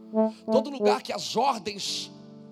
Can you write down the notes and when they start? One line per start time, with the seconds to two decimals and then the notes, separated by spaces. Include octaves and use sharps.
0.15 A3
0.48 A3
0.80 G#3